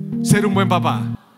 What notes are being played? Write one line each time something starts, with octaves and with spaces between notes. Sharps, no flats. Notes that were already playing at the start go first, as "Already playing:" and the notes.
Already playing: D#3 G3
A#3
A#2
A#2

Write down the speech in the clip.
Ser un buen papá.